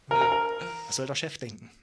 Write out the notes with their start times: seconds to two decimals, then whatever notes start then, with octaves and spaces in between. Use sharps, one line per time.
0.11 A#4
0.21 A#4
0.32 A#4